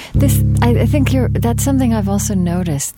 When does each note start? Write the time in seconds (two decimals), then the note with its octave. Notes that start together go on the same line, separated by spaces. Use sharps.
0.15 C#2 G#2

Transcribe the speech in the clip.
this? I, I think you're. That's something I've also noticed.